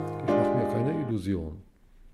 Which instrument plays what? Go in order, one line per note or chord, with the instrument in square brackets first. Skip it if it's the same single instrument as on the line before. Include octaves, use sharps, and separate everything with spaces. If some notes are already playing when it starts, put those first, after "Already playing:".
Already playing: [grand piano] G#2 D#3 G#3 [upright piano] F4
[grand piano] G#3 D#4 G4 D5 [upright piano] D4 F4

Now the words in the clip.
Ich mache mir keine Illusion.